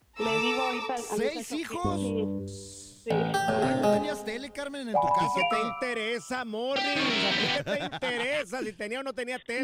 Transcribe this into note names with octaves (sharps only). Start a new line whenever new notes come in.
A4 A#5 D6 E6
G2
A1
G4
A2
C3
G#3
D5 F#5 G#5 B5
B5
F5 D7 F7
D6 E6
G4
D#3 C#4
A#4 E5
B3 G4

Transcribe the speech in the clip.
Le digo ahorita... ¿Seis muchacho que- hijos? Sí. Ay, ¿no tenías tele, Carmen, en tu ¿A ti casa? qué te interesa, Morris? ¿A ti qué te interesa si tenía o no tenía No, tele?